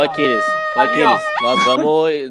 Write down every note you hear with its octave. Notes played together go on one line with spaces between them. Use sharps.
D#5
D#5
C#6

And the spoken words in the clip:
Aquiles, Ali, ó. Nós vamos.